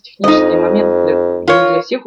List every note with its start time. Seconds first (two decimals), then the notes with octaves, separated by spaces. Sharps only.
0.24 F2 D#4 D#5
1.48 F4 A#4 C#5